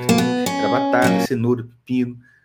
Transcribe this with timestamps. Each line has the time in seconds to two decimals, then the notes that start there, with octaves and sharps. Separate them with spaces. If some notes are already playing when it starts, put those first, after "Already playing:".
Already playing: B2
0.09 A#3
0.18 B3
0.46 C#4
1.02 A#2 F#3 A#3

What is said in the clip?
Era batata, cenoura, pepino.